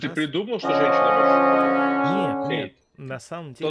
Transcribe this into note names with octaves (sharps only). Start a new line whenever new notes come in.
D3 F3 C#4 D#5